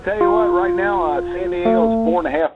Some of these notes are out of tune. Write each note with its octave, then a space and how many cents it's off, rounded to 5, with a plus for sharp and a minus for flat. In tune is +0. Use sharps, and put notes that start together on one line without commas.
F4 +5
A3 +45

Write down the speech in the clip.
tell you what, right now uh, San Diego's four and a half